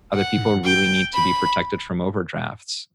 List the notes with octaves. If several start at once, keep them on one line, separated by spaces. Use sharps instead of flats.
F#5
G5
B5